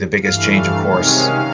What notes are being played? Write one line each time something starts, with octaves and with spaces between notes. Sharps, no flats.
G2 E3 A3 F5
F5
C3 D#3 G#3 C#4 F5
F5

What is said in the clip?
the biggest change, of course.